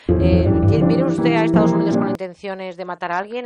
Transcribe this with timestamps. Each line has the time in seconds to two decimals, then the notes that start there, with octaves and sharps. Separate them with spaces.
0.09 F2 F3 C#4 E4
0.20 E2
0.32 F2
0.44 G2 E3 G3 D4
0.54 F2
0.63 G2
0.72 D3
0.81 E3 F3 G3 D4
1.18 E3 G3 A#3 E4
1.54 E3 F3 G3 A#3 E4
1.90 A#2 G3 D4